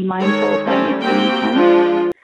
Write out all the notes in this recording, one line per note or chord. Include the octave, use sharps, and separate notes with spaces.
D#3 G#3 A4 C#5
G3 A3 C4 C#4
A#3 C4 F#4 G4 G5
F3 G#3 D4 F4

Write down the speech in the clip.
mindful if that makes any sense